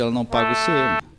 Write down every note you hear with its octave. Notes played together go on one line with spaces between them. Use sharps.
A3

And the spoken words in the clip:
ela não paga o ICM.